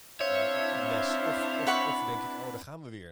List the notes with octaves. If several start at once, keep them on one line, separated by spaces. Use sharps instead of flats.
C4 D4 E4 C5 C#5 E5 F5
B4 F#5 C#6